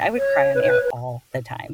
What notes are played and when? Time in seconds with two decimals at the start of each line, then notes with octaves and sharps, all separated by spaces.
0.17 C#5
0.55 B4
0.62 C#5
0.69 B4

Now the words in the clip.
I would cry on air all the time.